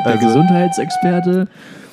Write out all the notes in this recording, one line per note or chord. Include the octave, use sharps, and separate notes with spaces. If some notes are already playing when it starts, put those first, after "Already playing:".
Already playing: G5
F#5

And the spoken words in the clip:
der Also- Gesundheitsexperte,